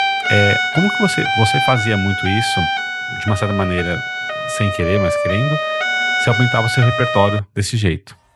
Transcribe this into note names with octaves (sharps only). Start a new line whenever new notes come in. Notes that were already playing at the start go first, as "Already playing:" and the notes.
Already playing: G5
F#5
F#5
G5
F#5
G5
F#5
D#5
F#5
D#5
D5
D#5
F#5
F#5
D#5